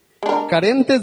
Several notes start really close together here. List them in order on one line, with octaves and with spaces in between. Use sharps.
G#3 D4 A#4